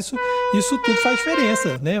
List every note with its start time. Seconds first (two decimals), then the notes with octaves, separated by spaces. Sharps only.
0.16 B4
0.84 A#4
1.33 C5